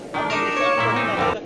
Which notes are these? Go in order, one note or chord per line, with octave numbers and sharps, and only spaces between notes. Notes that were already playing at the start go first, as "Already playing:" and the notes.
D#3 D4
D#4 A#4 D6 D7 E7
C#5 D6 D7 E7
A#2 A#3 E4
C4 D#4 E6
F2 D3 G3 B3